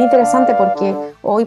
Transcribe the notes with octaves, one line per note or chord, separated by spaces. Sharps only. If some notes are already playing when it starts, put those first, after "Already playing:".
Already playing: D5 F5
D3
G2
D3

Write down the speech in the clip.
interesante porque hoy,